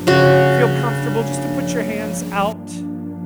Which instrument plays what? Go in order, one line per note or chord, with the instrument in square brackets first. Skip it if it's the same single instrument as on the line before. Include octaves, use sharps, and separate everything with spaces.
[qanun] C#3 F#4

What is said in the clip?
feel comfortable, just to put your hands out